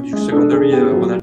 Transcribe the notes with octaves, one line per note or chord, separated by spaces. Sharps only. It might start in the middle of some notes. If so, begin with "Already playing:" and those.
Already playing: C#4
G#3
D4 A4
C#3 G#4
B3 G4
F#3